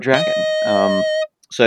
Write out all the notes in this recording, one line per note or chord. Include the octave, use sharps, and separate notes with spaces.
D#5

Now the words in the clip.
dragon. Um, so